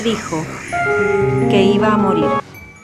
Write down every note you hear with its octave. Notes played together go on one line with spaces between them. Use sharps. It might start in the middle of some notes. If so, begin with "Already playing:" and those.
F5
G#4
G3
C3
A#3
G#3
A4
G#4
C#5